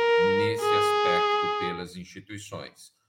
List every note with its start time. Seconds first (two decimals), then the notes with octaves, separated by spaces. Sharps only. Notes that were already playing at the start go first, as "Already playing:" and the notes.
Already playing: A#4
0.61 G#4